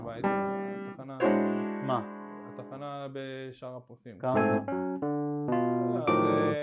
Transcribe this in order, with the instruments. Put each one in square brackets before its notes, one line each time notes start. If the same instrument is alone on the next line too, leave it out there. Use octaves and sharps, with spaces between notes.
[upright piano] G3
[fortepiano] G#3 D4 E4 F#4 C5 C#5
[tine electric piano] G#2 A3 C4 A4 G#5
F#3 C#4
D3
B2 F4
A2 D#3 F3 F#3 D6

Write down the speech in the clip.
מהבית, אה, התחנה, אה, מה? התחנה בשאר הפרקים. כמה זמן זה? לא יודע, זה